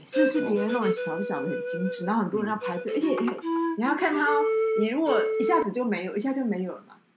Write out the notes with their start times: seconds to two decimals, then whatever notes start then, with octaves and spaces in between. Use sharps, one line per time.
0.13 C5
0.34 B4
0.55 B4
0.68 B4
0.82 A4
0.96 B4
2.61 B4
2.74 B4
2.87 A4
3.01 F#4
3.42 E4
3.84 E4
3.97 F#4
4.11 G4
4.25 A4
5.07 A4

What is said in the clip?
试吃别人那种小小的很精致，然后很多人要排队，而且哎你还要看他哦，你如果一下子就没有，一下就没有了嘛，